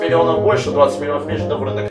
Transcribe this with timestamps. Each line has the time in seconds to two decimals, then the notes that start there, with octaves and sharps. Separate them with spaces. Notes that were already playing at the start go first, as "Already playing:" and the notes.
Already playing: G#3
0.09 B2
0.22 B2
0.37 G#2
0.52 B2
0.66 G2
0.72 F3
0.80 G3
0.90 F3
1.00 D3
1.10 D#3
1.19 D3
1.25 D#3
1.31 G#2
1.39 G2 F3
1.54 G#2
1.68 G#3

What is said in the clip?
миллионов больше, 20 миллионов меньше, да в рынок